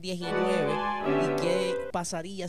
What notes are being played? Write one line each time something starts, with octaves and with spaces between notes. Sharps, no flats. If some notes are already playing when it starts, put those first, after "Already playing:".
G#3 F#4 B4 D5 F#5 A5
D5 G#5 A5 C6
D3 B3 C#4 D4 G4 E5
B4 C5